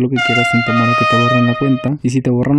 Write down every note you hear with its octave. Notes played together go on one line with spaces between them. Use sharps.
F5
D#5